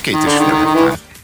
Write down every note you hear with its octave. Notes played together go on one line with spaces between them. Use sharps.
D#3
D3
D#3
D#3
D#3
E3